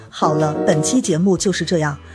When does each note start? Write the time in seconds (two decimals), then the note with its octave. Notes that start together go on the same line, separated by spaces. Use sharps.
0.22 F#3 A#3 D#4 F#4 A#4
0.55 F#3 A#3 D#4 F#4 A#4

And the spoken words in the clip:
好了，本期节目就是这样，